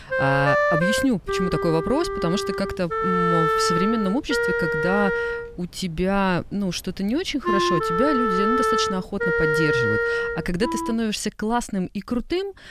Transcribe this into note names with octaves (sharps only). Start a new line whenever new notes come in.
C5
D5
C5
G4
G4
A4
A#4
F4
A4
A#4
E4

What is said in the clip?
А, объясню, почему такой вопрос. Потому что как-то в современном обществе, когда у тебя, ну, что-то не очень хорошо, тебя люди, ну, достаточно охотно поддерживают. А когда ты становишься классным и крутым,